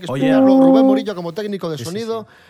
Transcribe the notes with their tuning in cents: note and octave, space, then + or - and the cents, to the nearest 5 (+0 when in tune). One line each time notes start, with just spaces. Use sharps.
C4 +25